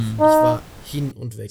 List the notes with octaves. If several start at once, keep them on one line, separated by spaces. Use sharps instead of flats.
D#4